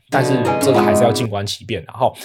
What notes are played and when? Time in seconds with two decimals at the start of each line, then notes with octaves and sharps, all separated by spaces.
0.12 B2 D3 F3 A3
0.45 C3 G#3 E4 B4 D#5 G#5
0.61 G#2 C#4
0.74 C3 G#3 B3 D4 F4 F#5 C6